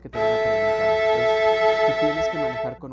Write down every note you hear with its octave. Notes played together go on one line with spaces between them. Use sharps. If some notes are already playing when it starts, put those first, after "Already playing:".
A4 E5